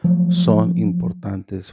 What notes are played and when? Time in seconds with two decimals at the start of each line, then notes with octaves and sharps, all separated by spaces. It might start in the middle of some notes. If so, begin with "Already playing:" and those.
0.04 F3 F#3 A3